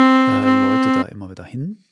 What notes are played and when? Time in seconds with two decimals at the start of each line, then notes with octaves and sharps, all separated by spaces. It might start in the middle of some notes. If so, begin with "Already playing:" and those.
Already playing: C4
0.44 C4